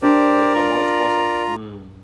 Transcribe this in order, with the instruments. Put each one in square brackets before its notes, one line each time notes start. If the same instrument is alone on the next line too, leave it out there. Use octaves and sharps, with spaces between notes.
[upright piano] D4 [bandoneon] G4 C5 [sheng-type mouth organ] A#4 D5
[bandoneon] F4 A#5